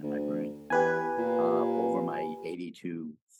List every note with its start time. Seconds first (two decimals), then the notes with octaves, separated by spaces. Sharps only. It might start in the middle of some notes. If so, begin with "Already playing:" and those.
0.03 D2
0.70 E2 G4 B4 G#5
1.18 A#2